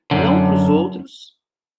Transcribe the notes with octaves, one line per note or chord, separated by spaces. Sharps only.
F#2 D3